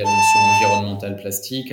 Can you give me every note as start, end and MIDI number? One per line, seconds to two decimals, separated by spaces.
0.05 0.78 81